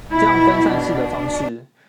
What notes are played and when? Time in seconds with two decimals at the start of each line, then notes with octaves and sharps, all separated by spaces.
0.12 B2 E4
0.71 D4